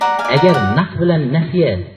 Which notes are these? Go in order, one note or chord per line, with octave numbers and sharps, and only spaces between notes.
D5 F#5 A#5
F5 G#5
D5
F#5 A#5
D5
F#5 A#5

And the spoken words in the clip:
Agar naq bilan nasiya